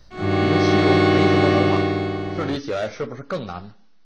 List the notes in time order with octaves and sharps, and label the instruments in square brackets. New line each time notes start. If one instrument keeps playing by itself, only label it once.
[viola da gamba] G2 D#3 F#4